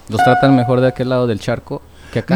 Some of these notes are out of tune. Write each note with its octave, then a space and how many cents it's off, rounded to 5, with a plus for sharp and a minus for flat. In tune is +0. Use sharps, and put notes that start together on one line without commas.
F#5 -25